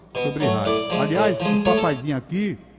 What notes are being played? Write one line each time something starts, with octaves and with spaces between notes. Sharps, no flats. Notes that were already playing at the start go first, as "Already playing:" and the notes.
B2
F#3 A3
A2 D5
F3 G#3
A2
F3 G#3
A2 C#5
A4